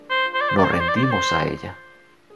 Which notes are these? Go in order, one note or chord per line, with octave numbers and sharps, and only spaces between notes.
C5
C5
D5
C5
D5
C5
D5
C5
D5
C5
D5
C5